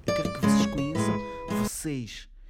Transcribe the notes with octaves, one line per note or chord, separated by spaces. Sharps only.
D5
D5
C#3 G#3 D5
C#5
C#5
A2 G#3 B4
A2 G#3